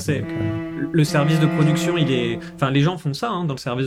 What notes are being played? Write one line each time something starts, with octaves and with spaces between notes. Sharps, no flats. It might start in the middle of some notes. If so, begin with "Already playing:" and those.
E3
E3 F3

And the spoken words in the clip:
c'est- euh, le service de production, il est, enfin, les gens font ça hein, dans le service